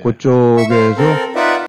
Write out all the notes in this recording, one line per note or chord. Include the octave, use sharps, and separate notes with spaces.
E5 C#6 E6
C5 F5
C4 A4 A#4
D#4 F4 B4 D5 E5 F#5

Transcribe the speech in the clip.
그쪽에서